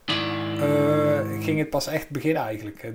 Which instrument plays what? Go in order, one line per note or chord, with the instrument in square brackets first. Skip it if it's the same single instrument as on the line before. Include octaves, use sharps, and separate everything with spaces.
[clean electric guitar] G#2 D#3 E4 D5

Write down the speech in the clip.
eh, ging het pas echt beginnen eigenlijk.